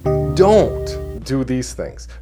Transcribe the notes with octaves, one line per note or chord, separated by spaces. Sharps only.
D2 A#2 D3 G4 D#5